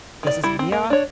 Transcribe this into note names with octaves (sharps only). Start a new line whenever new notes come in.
D#3 D5
G3 E4
C4
A#3
D4 C#5